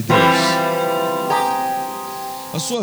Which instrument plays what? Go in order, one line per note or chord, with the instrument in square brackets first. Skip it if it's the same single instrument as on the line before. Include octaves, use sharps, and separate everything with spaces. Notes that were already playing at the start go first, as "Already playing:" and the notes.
[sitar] E3 F3 G3 [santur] C4 B4 C5
[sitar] G4 [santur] G#5 A#5 D#6